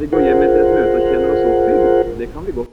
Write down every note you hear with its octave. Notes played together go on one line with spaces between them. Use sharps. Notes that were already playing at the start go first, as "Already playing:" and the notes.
F4 G#4 A#4 C5 F#5